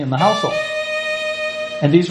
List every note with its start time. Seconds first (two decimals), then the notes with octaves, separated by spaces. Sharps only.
0.17 D5
0.52 D#5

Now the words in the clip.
and the household. And these